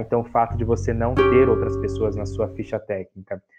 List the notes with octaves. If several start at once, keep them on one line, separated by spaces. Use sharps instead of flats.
F#1
C#4 G4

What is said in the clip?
Então, o fato de você não ter outras pessoas na sua ficha técnica,